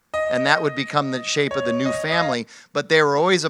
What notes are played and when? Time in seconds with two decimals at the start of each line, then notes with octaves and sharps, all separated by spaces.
0.14 D#5
1.51 C#5
1.85 D#5
2.12 D#5
2.18 F5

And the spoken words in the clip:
And that would become the shape of the new family, but they were always a